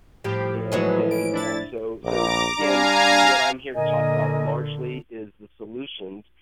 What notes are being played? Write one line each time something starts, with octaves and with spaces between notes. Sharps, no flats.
A2 F3 G4
E3 F#3 G#3 C#4 G#4
D7
D4 E4 A6
A#1 A#5 D6
G3 D4 F5 G#5 A#5
A#2 D3 A#4 D#5 G#5